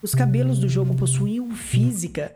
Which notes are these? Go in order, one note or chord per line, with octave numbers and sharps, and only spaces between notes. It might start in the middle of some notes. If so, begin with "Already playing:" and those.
C3
B2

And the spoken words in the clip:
Os cabelos do jogo possuíam física.